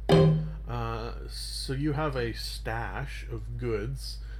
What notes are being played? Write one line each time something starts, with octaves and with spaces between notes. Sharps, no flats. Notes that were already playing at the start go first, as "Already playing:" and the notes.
D#2 C5